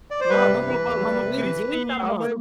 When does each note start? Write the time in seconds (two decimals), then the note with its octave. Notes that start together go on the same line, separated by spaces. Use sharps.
0.11 D5
0.21 C5
0.30 G3 B4
0.48 C3
0.67 E3
0.85 E2
1.04 G3
1.22 C3
1.40 E3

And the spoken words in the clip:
Mano, não tô babando o Crispim, tá mano.